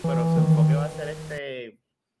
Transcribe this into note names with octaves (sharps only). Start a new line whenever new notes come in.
E3
D#3